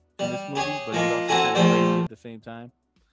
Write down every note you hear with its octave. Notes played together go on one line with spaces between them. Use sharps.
G3
G4 G#4 C#5
F3 G#3 A#3
C4 E4 F#4 A4 G#5 A#5
A#1 F3 G3 A3 C5 G5